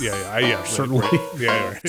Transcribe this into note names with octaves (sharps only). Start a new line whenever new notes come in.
G4
E3 F3 D4 G4
A#4 B4 C#5 A5
G#3 A#3 F4 C5 C#5